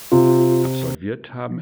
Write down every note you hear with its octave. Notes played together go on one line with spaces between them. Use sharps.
C3 F4